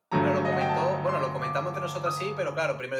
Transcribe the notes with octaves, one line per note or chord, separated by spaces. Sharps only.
G1 G2 F#3 A3 A#5
D#5
F#5
G5
A5
A#5
C6
D6
D6
D#6